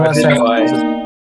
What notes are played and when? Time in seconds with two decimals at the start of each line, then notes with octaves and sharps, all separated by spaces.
0.11 B3 D5
0.57 A#3 D#4 G5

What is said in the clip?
I want to say? buy- Do you